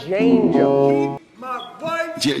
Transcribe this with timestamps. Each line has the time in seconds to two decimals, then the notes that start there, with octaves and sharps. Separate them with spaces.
0.19 F2
0.30 B2
0.42 E2
0.53 C#3